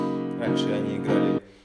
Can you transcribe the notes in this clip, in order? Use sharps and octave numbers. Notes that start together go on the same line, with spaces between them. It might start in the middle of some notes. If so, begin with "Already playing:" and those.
Already playing: C#3 F#3 A#3 D#4 B5
C#3 F#3 A#3 D#4
C#3 F#3 A#3 D#4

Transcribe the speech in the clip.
Раньше они играли